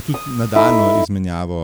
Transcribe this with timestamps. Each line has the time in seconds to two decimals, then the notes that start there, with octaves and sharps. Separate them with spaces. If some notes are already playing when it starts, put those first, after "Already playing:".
0.14 D#6
0.55 A3 D#4 E4